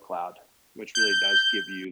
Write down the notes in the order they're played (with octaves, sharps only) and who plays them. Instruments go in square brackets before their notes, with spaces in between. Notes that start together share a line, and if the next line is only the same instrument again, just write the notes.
[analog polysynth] G6